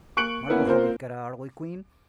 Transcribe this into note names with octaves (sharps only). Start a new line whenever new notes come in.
A#3 C#6 F#6 C#7 D7 F#7
A#3 B3 C#4 E4 A#4 B4
A#3 C4 F4 A#4 C5